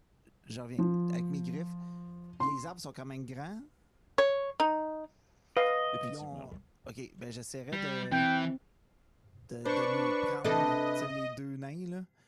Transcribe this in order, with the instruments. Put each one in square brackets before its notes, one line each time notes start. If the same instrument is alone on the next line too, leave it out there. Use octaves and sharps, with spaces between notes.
[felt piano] F3
C6
[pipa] C#5
D#4
[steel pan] B4 F5 [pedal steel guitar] D#5
[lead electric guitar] G3
[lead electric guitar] E3 [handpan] C4 [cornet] G5
[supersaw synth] D4 C#6 [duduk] B4 [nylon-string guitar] C5
[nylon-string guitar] C3 [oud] D4 A4 [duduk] B4 [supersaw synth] D#5